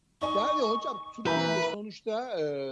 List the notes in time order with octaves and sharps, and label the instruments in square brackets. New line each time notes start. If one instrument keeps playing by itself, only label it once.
[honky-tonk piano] D#4 D#5 G#5 [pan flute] C#6
[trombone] E3 [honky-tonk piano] A#3 A#5 G6 [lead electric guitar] B4 [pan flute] E5